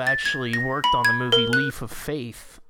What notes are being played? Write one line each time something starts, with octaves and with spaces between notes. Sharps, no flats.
A6
G#6
A#6
B5
G#6
A#4
F#6